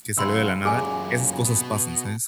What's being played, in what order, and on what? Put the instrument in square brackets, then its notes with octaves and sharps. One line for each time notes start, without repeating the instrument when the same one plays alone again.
[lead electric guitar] F#2 C#3 [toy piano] B5 C6 E6
[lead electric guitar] F#2 A#2 [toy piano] G#4 G#5
[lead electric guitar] B2 B3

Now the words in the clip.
que salió de la nada. Esas cosas pasan, ¿sabes?